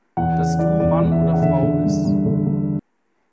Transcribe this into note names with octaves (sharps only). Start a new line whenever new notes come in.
E2 F#5
C#3
E3 D5
E2 D5
E2 D5
E5
C#3
F#5
D3 E5
D3
G2
G2
D3
D3